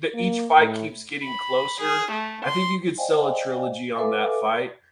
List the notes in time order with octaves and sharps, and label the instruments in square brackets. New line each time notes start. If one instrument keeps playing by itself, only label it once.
[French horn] A#3
A2
[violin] B5
G#4
A3
C6
[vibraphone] C5 D5 D#5 F5 G5 G#5
A4 B4 E5 F5 G#5 D6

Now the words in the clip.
each fight keeps getting closer. I think you could sell a trilogy on that fight.